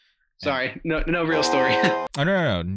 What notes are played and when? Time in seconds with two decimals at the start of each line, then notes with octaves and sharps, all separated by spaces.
1.31 E2 C5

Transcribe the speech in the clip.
Sorry, no, no real story. Oh no, no, no.